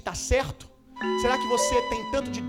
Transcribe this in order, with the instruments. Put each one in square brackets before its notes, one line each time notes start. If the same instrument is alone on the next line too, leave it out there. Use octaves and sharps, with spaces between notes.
[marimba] A3 F#4 [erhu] B5
[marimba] C5 D5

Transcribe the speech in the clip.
está certo? Será que você tem tanto de